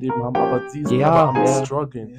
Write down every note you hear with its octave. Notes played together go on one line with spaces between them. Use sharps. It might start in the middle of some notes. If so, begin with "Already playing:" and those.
A#4 A#5
F3 A#3 C#4 G4 G5
D#3 G3 C#4
C6
A#5
F3 C4 D#4 G#4 G#5